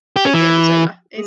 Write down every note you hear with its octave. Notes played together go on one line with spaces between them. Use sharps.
G4
C#4
E3